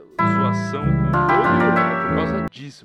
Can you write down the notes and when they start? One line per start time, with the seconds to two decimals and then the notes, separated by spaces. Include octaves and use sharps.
0.19 A2 E3 G3 E4
0.82 C#2 C#3 E3 G3
1.13 D4 F4
1.28 E4 G4
1.44 G2 F3 A#3 C#4 D4 F4
1.60 A#4 D5
1.76 C#5 E5
2.08 E2 E3 A3 C#4